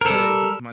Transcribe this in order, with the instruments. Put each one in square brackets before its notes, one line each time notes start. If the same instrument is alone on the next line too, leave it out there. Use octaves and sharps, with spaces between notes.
[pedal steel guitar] A#4
A4
G3